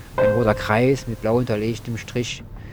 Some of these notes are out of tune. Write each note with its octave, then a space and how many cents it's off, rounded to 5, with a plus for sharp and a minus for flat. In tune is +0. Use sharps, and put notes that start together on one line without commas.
C5 -10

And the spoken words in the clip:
Ein roter Kreis mit blau hinterlegtem Strich,